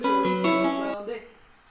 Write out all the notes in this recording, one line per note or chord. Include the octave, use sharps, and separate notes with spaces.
C#4 B4
F#3
E4 C#5
C#4